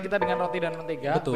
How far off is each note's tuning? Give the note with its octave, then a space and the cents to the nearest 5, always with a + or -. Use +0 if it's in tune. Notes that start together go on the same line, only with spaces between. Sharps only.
B4 +0 D#5 -45 A5 +20